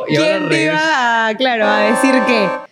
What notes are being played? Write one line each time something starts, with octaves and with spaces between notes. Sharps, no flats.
A#5
C4 D#4 C#5 D5 G5 A5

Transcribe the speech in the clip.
Y ahora ¿Quién te regreso. iba a, claro, a decir que...